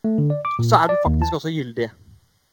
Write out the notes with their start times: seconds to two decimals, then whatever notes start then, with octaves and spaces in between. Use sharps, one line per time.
0.04 A3
0.18 D3
0.30 D5
0.45 D6
0.59 A#2
0.76 A5
0.89 D5
1.06 D#2
1.22 A5